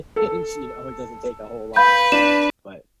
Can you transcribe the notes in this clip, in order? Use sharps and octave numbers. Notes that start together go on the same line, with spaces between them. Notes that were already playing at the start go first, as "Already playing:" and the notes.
A4
B4 F5 B5 G6
D4 E7